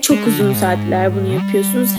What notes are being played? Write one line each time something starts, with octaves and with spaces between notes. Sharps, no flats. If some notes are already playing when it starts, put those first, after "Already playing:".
G#3
D3
C3
G#2
G3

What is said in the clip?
çok uzun saatler bunu yapıyorsunuz